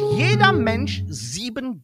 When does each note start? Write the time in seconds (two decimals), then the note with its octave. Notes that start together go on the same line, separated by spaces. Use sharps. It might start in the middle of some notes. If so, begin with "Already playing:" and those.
Already playing: G#4
0.11 B2
0.33 G#3
0.54 F#2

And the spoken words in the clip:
jeder Mensch sieben